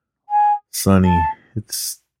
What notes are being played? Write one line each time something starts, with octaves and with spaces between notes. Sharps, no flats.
G#5
A5